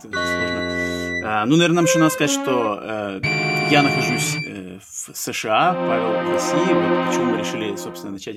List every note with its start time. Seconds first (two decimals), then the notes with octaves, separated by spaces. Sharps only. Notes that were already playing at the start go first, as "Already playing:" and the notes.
0.13 F2 G4 D#5 C#6 F#6 B6
1.83 C5
2.25 C#4
3.24 D3 D#3 G#3 F4 F#4 D7
5.63 F3 C4 D#4 F4